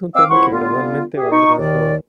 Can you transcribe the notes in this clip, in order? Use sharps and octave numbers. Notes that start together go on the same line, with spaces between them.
C4 D#5 F5 D6 E6
C#2 F3 E4 F#5 C6 C#6
D3 G3 B3 F4
G4 G#4 E5
D#4 C#6
D#2 D#3 D5